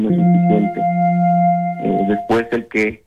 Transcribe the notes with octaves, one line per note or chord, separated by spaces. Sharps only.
F3 F5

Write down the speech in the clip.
no es suficiente. Eh, después el que